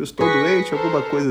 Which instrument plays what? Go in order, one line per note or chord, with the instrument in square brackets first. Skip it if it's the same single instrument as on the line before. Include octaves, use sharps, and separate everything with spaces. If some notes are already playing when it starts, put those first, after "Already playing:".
[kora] G#4 [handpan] B4 [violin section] C#6 A#6 B6
[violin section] A4 A#4 C5